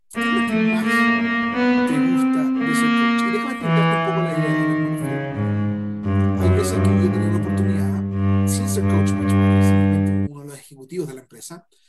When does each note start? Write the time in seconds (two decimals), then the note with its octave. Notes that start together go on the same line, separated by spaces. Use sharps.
0.15 A#3
0.49 A3
0.84 A#3
1.19 A#3
1.53 B3
1.88 C4
2.58 A#3
3.62 E3
4.31 D#3
5.01 C#3
5.35 G#2
6.04 G2
6.39 F#2
6.74 G2
7.08 G#2
7.43 G2
8.13 G2
8.82 G2
9.17 G2